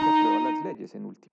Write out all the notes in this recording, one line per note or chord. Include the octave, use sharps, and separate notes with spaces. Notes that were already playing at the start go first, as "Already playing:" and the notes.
Already playing: D#4